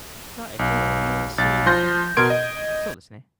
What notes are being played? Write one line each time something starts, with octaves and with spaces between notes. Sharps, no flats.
B1
B1 A6
F3 C6 G6 A#6
B2 A#4 C6 G#6 D7
D#5